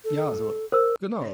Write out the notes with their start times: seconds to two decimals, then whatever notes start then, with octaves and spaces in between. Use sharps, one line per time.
0.05 A4
0.72 A#4 C5 E6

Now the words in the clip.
Ja, So. genau.